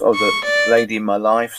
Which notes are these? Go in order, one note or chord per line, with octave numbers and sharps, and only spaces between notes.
C#6
D5